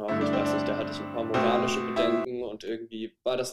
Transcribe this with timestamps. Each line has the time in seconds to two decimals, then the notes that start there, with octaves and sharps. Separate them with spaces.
0.08 G2 D3 A3 E4
0.21 D4
0.33 C4
0.45 D4
1.34 B2 A3 C4
1.96 E4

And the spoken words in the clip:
Auch ich weiß nicht, da hatte ich ein paar moralische Bedenken und irgendwie war das